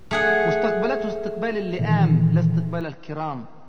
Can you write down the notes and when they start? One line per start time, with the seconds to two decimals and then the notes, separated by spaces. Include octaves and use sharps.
0.11 A3 G#4 F#5
1.79 A#2 D#3 E3